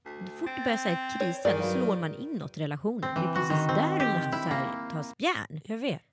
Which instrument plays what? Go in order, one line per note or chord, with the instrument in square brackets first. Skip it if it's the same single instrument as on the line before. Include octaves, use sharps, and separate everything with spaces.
[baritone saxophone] D2
[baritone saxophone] C4 [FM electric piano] A6
[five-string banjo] C#5
[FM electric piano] G2 [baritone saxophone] D#3 [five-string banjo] E3 G#4 D5
[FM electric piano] F#3 B4 F5
[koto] C4
E3
F#4
D#3
C4
G4
E4
A#3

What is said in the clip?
fort det börjar så här krisa då slår man inåt relationen. Det är precis där du måste så här, ta spjärn Jag vet.